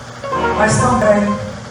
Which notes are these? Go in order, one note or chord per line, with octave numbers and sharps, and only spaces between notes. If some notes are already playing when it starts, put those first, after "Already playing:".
C#5
D#2 D#3 F#3 C5
A#4
C5
C#5
C5
C5
C#5
C5
C5